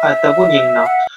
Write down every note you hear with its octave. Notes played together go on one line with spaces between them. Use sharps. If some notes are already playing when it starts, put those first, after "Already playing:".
Already playing: E5
F#5